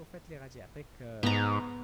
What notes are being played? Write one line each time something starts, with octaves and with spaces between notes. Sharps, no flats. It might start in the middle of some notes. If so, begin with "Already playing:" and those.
G#2 B3 A#5